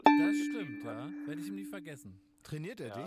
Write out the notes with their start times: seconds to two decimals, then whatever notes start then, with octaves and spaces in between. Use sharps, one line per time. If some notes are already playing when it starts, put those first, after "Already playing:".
0.06 D4 A5